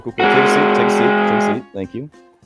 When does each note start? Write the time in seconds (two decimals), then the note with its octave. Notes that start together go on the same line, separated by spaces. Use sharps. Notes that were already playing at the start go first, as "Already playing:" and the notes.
0.20 G#3 F#4